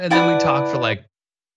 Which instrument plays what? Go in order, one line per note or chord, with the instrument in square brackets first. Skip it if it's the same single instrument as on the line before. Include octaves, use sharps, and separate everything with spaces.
[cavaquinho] E4 B4 D5 F#5 A5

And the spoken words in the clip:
And then we talked for like,